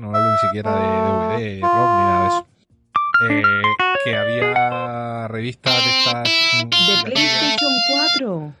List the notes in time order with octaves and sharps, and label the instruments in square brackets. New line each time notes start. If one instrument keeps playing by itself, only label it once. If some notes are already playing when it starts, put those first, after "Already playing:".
[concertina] E5
A3
F4
[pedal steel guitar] D6
F6
D4
F6
C6
F#4
C#5
D5
G#4
F#5
C5
[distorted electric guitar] C4
E4
F4
A3
F5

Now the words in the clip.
no hablo ni siquiera de DVD, ROM ni nada de eso. Eh, que había revistas de estas mm, De piratillas. PlayStation 4.